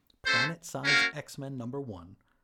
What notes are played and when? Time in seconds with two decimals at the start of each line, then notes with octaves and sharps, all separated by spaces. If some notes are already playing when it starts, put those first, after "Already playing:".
0.25 A3 C#4 A4 C5
0.84 A#3 C#4 F#4 A#4 F5